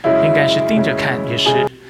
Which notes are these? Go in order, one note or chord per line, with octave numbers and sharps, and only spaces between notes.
F#2 C#3 G#3 C#4 E4
F#2 C#3 G#3 C#4
C#3 G#3 C#4 G#4